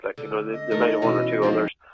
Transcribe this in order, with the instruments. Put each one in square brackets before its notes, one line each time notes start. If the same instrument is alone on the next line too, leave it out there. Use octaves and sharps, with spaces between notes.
[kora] D3
[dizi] D#5
[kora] D#3 A3 A#4
B2 E3 C#4
G#2 F3 C4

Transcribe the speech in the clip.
Like you know, they, they might have one or two others.